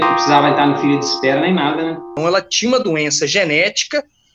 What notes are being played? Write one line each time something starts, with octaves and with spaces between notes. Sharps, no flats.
F4 G5 A#5 C6 D6 D#6